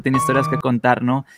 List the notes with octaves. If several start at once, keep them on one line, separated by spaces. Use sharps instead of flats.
D#3 C#6
D6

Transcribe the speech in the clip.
tiene historias que contar, ¿no?